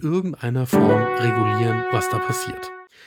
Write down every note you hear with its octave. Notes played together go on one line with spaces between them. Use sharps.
A2 D3 G3
F#4 B4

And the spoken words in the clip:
irgendeiner Form regulieren, was da passiert.